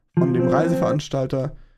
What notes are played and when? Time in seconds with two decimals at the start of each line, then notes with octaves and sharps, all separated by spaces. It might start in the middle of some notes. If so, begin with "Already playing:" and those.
0.17 F3
0.40 C4
0.63 C4